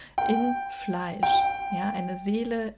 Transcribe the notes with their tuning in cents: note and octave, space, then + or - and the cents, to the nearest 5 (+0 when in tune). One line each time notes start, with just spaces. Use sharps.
G5 +5
G5 +10